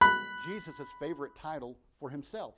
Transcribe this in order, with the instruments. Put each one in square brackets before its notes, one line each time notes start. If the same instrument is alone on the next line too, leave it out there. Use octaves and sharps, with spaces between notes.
[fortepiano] B5 F#6